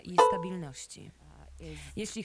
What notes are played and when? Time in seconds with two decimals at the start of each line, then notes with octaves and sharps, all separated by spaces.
0.18 A4 B4 C5